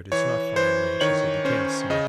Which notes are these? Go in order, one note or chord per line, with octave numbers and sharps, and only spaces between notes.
E3 C#5
E3 C5
D#3 C#5
C#4 C5
C#3 D#5